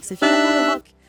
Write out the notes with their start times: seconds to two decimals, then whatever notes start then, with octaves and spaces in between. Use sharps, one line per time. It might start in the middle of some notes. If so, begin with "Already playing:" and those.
0.22 D4 D#4 G4 E5 E6 F#6